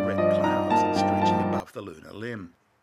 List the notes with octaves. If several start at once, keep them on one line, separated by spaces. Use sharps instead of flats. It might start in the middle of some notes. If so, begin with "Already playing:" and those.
Already playing: G2 D5
F3 D#5
D#4 A#5
A#3 A5
G2 G5
F3 A5